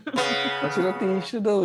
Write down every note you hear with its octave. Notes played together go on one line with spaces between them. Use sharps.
C#3 B3